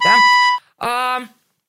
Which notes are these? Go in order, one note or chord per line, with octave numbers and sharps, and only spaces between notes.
B5